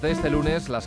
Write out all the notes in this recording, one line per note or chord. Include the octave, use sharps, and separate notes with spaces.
G3 E4
G#3 F4
E4
G#3
G3